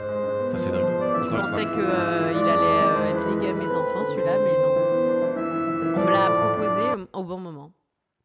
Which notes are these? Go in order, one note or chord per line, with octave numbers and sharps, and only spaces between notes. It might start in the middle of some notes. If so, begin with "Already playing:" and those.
Already playing: G#2 C5
G#3
G#2
B3
F3 C5
G#2 C5
F3
C5
B3 D5
E3 E5
E3 F5
G#2
E5
E3
F4
G#2
F4
E3
G#3 D5
F2
G#3
F2
G#3 C5
E3 B4
G#3
B4
E3
A3 B4
C4
A3
D3
D3 C5
C4
D3
C4
E3
B3
D4
E3
E3 E5
E3
E3
E3
F3 D5
A2
A2
A2
D4 D5
D4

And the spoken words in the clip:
C'est dingue. Je Encore une fois. pensais que euh, il allait euh, être légué à mes enfants, celui-là, mais non. On me l'a proposé au bon moment.